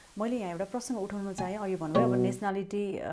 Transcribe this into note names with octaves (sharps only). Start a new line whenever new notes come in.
G#5
B2 G3 C#5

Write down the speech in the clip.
मैले यहाँ एउटा प्रसङ्ग उठाउन चाहेँ। अघि भन्नुभयो अब नेसनालिटी